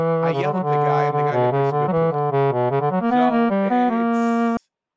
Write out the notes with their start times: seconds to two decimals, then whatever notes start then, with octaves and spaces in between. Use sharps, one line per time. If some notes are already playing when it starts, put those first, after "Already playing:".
Already playing: E3
0.33 C#3
0.43 D3
0.53 F#3
0.63 D3
1.12 D3
1.32 B2
1.52 C#3
1.72 D3
1.88 F#3
1.92 E3
2.12 D3
2.32 C#3
2.52 B2
2.71 C#3
2.81 D3
2.91 F#3
3.01 A#3
3.11 B3
3.31 A#3
3.50 G3
3.70 B3
3.90 A#3